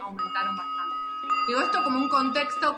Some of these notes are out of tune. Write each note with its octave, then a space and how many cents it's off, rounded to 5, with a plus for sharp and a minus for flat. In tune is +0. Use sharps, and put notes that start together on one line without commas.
D#6 +30
D#6 +5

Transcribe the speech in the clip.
aumentaron bastante. Digo esto como un contexto,